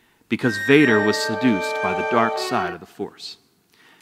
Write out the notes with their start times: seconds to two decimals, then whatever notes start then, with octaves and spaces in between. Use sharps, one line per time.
0.44 G6 A#6
0.85 A4 D5 D#5
1.34 G5
2.38 F#4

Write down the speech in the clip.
because Vader was seduced by the dark side of the Force.